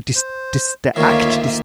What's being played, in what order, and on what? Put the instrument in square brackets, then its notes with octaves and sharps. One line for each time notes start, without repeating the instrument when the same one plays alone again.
[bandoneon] C5
[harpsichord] D2 D#3 [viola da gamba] A#3 [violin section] F4 E5 F5 [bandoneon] C#5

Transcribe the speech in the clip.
das, das, der Akt des